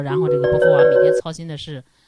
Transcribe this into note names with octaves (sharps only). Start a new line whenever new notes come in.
F#4
B4
F#4 D5
B4 C#5
B4 D5
F#4 C#5